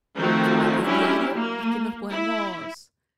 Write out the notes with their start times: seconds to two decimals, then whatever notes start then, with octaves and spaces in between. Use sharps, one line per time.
0.18 D#3 F3 A3 C4 F#4
0.84 F#3 C#4 D4 E4 G4
1.35 A#3
2.12 E4